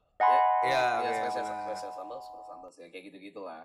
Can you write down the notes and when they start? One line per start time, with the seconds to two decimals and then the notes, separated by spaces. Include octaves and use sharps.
0.20 D#5 F#5 G#5 B5 C6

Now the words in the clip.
Ya, Iya, ya, oke, spesial, benar. spesial sambal, super sambal sih kayak gitu-gitu lah.